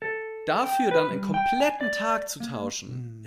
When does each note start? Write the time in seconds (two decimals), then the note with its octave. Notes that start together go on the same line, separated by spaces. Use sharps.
0.02 A4
0.64 G5
0.91 B4
1.11 G3
1.34 G5
1.60 G#5
1.81 D5
2.40 A#3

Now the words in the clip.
dafür dann einen kompletten Tag zu tauschen, mhm.